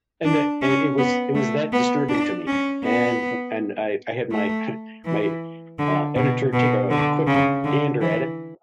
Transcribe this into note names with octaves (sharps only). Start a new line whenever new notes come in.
D4
C#4
B3
A3
B3
D4
C#4
B3
A3
E3
D3
B2
B2
D3
C#3
D3
E3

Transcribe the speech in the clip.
and, the, and it was it was that disturbing to me. And and I, I had my my uh, editor take a quick gander at it,